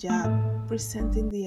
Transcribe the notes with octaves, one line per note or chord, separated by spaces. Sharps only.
A3
A2
G1